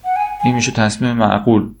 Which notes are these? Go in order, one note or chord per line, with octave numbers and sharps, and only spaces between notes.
F#5
G#5
G#5